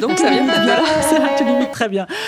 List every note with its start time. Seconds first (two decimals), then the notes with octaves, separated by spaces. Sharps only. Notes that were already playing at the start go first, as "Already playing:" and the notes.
0.09 F#4
0.21 G#4
0.29 F#4
0.48 E4
0.67 E4
0.87 D#4
1.00 C#4
1.07 D#4
1.26 C#4
1.46 C#4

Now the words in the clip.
Donc, ça vient peut-être de là. Tu limites très bien.